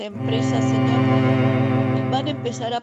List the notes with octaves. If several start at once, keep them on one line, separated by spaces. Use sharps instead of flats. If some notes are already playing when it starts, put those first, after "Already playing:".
A2 C3